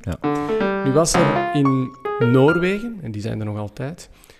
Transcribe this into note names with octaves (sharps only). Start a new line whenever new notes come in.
D3
A3
G3
C#2
F4
C#6
G#4
A#4
F6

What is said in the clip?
Ja. Nu was er in Noorwegen, en die zijn er nog altijd,